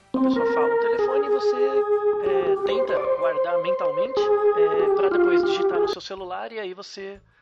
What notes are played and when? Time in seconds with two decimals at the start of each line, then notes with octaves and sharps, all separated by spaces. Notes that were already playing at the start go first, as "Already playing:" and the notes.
0.14 C4
0.36 A#4
0.99 G#4
2.26 G4
2.47 G4
2.69 C5
2.89 C5
2.97 D5
3.05 C5
4.17 G#4
4.80 G4
5.11 F4
5.43 G4
5.75 G#4